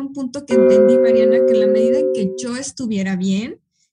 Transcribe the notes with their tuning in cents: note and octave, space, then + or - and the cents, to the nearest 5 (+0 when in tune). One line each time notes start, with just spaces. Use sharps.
B3 +0 F#4 +45 C5 +0